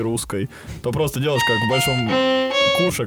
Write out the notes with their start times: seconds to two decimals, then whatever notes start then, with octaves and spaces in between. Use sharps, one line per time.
1.35 A#5
1.71 F5
2.08 C4
2.52 C#5